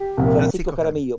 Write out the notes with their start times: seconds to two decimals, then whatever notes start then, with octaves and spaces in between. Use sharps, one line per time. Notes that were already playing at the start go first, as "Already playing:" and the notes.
Already playing: G4
0.17 C2 A#2 F3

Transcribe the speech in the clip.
Francisco, Francisco Jaramillo.